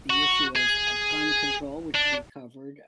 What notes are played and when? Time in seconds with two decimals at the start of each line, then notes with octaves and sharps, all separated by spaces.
0.10 F#4
0.56 G#4
1.95 D4